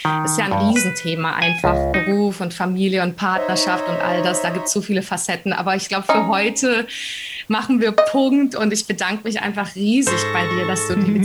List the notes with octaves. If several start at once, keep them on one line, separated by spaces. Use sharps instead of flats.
D#3
G2
B4
G#5
C#2
D#4
D#4 C5 C#5 D#5 E5
C#4 D#4
D#5
G#2 A4 C5 C#6 A#6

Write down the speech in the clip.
es ist ja ein Riesenthema einfach, Beruf und Familie und Partnerschaft und all das. Da gibt es so viele Facetten. Aber ich glaube, für heute machen wir Punkt und ich bedanke mich einfach riesig bei dir, dass du mhm. dir die mhm.